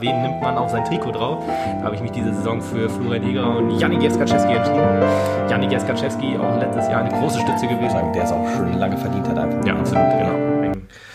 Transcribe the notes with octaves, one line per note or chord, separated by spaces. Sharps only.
E3 E5 G5
E2
A3 F5 A5
E3
A3 G5 A#5
A3
A3
E2
E3 E5 G5
G2
E3
G3
G2
C4
E3
G3
G2
G2
G2
A#3
F3
G2
A#3
F3
G2 D5 F5
D4
D5 F5
D3
A#4 D5
G2
D3 C5 E5
D4
G3
G2
A2
A#3
A#3
G3
A2 D5 F5
A#3
A2 E5 G5
G3
A#3 F5 A5
G2
A#5
E3 F5 A5
A#3
G2 E5 G5
A#3
A#3 D5 F5
A#3
C3
C3
C3
C3
A#3
D4
G3
C3
D3 E5 G5
A3
D4
D3